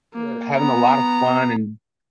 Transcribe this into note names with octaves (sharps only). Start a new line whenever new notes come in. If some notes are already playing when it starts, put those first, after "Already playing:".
A#3
B3 A#5